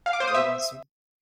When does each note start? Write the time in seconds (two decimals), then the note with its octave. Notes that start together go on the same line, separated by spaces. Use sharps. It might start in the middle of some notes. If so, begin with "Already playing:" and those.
0.06 F5
0.13 D6
0.20 C5
0.27 D#6
0.35 E5